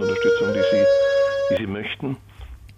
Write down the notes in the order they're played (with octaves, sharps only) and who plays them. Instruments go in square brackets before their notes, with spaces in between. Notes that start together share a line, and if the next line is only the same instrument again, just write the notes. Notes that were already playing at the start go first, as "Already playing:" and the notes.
Already playing: [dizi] A#4
C5
C#5